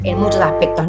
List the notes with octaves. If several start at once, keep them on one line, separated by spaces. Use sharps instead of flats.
F4 G4 A4 D#5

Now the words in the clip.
en muchos aspectos,